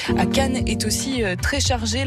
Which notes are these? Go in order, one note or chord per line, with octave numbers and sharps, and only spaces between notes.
A#2 G3 A#3 F4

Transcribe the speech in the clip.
à Cannes est aussi très chargé.